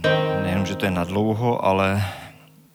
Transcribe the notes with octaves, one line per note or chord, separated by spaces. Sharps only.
D#3 C4 G5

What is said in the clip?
nejenom, že to je nadlouho, ale